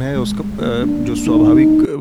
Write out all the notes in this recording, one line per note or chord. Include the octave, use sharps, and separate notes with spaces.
G#3
G3
A#3
D4
D4
D#4
D#4